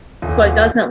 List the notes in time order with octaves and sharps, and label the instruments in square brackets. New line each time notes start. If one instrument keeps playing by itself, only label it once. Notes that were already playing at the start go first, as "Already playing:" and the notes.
[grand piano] D#1